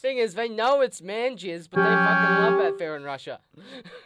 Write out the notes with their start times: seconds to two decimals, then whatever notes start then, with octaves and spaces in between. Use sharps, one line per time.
1.76 F3 F#3 C#4 G4 G5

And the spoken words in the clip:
Thing is, they know it's man jizz, but they fucking love that there in Russia.